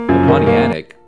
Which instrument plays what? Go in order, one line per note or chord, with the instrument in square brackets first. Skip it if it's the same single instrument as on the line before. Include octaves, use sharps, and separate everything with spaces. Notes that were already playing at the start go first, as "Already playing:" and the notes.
Already playing: [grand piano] A#3
[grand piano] F#2 [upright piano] C#3 F3
[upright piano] C#3
D#3
[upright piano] D#3 [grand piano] A#3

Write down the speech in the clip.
The Pontianak